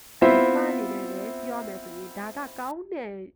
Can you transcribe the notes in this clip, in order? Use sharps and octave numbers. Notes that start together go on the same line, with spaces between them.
B3 C4 E4 F4 C5 E5